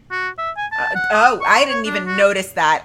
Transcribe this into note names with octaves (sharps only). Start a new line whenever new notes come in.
F#4
E5
G#5
A5
F#5
D#6
C#6
C#5
D4
F#4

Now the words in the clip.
Uh, oh, I didn't even notice that.